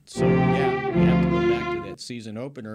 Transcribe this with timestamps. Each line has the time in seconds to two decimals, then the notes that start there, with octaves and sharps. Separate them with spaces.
0.17 D2 C3 F3 G4
0.92 D2 C3 F3 F4
1.30 F4